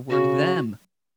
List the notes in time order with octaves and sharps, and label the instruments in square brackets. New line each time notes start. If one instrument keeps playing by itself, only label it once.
[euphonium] C#3 [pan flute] F#4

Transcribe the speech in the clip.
word them.